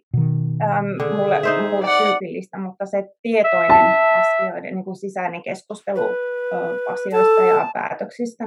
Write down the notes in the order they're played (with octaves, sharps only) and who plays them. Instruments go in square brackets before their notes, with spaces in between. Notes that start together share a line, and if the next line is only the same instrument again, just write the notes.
[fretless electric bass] B2 D#3
[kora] D3 [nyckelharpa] G#4
[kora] D#4 C5 E5
[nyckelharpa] D5 F#5
[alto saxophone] E5
[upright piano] A5
[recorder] B4
[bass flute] A4 [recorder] A5